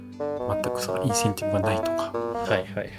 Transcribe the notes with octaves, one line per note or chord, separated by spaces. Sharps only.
D3
B2
D#4
B2
F#2
A#3
D#4
A2
E4
A#2
A#3
F#2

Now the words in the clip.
全くそのインセンティブがないとかはいはいはい。